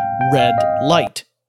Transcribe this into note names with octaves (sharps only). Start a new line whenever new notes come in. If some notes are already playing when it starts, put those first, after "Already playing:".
Already playing: F5 G5
G5
F5
D#5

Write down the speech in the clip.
red light.